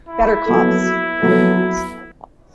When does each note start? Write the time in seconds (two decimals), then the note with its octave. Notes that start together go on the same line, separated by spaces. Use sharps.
0.09 E4
0.46 F#3 B3 A4
1.22 F#3 B3 A4